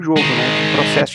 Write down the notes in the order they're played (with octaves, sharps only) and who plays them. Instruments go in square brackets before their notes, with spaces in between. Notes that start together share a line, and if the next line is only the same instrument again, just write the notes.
[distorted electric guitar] D#3 G#3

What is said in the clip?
jogo, né? De um processo